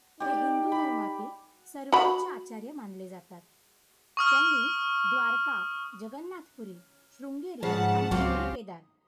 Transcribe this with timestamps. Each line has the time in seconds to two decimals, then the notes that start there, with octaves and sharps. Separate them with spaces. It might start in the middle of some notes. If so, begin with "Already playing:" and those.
0.20 D#4 G4 D5
0.72 B5
1.93 F#4 B5
4.17 C#6 D#6 F6
7.63 G#2 C#3 F3 F#5 A5
8.11 C#2 F#3 C4 C#4 F4 G4